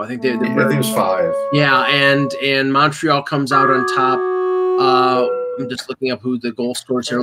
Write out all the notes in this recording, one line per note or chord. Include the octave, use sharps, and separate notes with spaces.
A3
C#5
F#4 D6 D#6 G#6
B4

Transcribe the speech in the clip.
I think they, they I think it was five. Yeah, and and Montreal comes out on top. Uh, I'm just looking up who the goal scorers here.